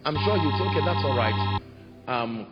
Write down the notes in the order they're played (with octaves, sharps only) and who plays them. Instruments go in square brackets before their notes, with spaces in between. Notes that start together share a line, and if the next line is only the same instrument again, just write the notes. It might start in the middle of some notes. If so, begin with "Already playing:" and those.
[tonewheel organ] G2 G#5 A#5 C6 E6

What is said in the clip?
I'm sure would say, okay, that's all right. Um,